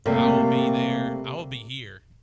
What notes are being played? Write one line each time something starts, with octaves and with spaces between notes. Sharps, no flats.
C3 G3 A3 A#3